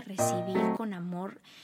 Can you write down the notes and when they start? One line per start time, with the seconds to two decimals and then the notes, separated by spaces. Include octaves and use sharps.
0.18 A#2 D#5 G5
0.55 F#3 A3 C4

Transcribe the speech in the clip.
recibir con amor